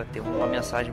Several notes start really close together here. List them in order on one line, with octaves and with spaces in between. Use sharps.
E4 A#4 C5 D4 D#5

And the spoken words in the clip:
tem uma mensagem